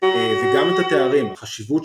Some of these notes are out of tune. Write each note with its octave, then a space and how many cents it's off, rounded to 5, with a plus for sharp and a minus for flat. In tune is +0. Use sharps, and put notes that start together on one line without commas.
F#4 +35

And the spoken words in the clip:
וגם את התארים, החשיבות